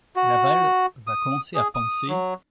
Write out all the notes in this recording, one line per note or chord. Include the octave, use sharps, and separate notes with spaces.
F#4
D#6
G#4
D#6
F#3